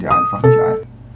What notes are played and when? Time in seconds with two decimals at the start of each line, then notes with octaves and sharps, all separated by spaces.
0.11 D#6
0.44 A4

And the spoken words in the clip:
dir einfach nicht ein.